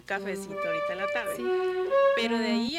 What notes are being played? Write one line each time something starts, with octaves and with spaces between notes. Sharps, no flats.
G3
D5
D5
F#4
C#5
A#3